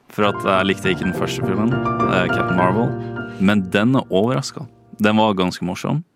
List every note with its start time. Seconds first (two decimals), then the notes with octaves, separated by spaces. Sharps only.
0.20 G6
0.25 A#2 G3 A#3 F6
0.34 C6
0.45 F6
0.54 G2 G3 A#3 D6
0.83 D2 D3 A#3 F6
0.93 F6
1.03 G6
1.12 C2 C3 F3 A#3
1.41 A#2 G3 A#3
1.71 C2 A#2 A#3 F6
1.85 D6
1.99 C2 C3 A#3 D6
2.29 A#2 A#3 F6
2.39 D6
2.48 F6
2.58 C2 A#2 G3 A#3 G6
2.87 A#2 G3 A#3
3.16 G3 A#3 F6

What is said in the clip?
For at jeg likte ikke den første filmen, uh, Captain Marvel. Men den er overraska. Den var ganske morsom.